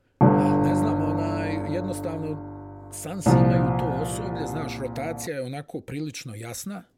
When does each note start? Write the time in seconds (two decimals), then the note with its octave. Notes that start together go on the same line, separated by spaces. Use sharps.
0.21 G1 G2 D3
3.26 C2 A#2 F3